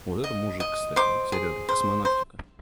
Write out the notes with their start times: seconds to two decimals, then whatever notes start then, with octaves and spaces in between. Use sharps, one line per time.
0.24 D#5
0.60 D#5
0.96 C5 D6
1.32 G#4
1.69 C5
2.05 C5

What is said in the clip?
Вот это мужик, кстати. Серьезно. Космонавтика.